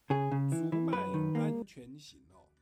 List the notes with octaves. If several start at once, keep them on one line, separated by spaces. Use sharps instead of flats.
C#3 G#4
C#3
E3
E3
F#2 B4
D#3
A#3